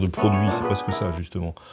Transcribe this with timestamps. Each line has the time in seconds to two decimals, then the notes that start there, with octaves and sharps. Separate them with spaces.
0.17 A3 B3 C#4
0.33 C#5
0.47 A#2 A#3 D4
0.61 B3 G#4 B4
0.89 E4 A#4